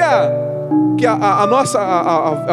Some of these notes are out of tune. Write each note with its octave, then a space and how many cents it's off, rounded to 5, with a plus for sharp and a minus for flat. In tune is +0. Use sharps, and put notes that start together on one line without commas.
D5 +0
D#4 -35
D6 +30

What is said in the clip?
a que a, a, nossa a,